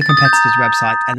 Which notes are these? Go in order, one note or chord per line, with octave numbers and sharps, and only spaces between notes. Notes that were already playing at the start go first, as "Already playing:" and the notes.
A6
D#6
A6
G6
A#5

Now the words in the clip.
a competitor's website and